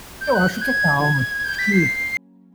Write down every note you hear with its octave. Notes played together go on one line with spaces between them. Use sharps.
G6
F#6
G6
G#6
G6
B6
C7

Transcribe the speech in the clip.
eu acho que acalma. Acho que